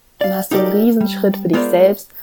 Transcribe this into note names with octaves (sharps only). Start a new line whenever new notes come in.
D5 F5
D#4 F4 G4 A4 A#4 D5
G3
G#3 B3 F4 A#4 C5 D5